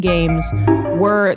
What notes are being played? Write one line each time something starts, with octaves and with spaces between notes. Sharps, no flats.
G1 D#5 G#5 D#6 C#7
A#1 F5 C#7 D7
G#2
C#4 E4 G4 G#5 A#5
D5